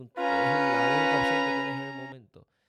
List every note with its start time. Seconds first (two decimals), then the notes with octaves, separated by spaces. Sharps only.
0.17 C#4 F4 B4 A#5